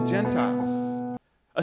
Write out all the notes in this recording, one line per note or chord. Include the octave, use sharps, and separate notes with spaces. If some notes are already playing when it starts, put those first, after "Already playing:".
Already playing: B2 A3
B3
B3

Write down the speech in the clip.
Gentiles, a